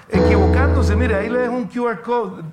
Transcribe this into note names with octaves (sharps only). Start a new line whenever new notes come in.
B1 E2 E3 F#3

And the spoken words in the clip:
equivocándose. Mire, ahí le dejo un QR code.